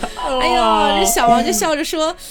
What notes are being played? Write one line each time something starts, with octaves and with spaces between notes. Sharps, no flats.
B5
A#5
A#5
F5
F5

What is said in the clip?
哎呦，这小王就笑着说